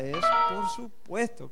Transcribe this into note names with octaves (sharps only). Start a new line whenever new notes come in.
D5
E5
A#4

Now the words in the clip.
es, por supuesto